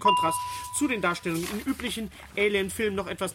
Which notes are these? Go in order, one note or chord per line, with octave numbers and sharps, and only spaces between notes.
B5 F7